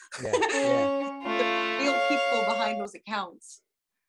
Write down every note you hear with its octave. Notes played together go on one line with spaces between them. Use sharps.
C#4 C#5
A3 F4
C#5 F5